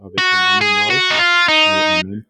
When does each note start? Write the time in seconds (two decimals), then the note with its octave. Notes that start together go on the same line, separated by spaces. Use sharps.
0.18 F#4
0.61 G#4
0.90 F#4
1.11 D#4
1.19 F4
1.48 D#4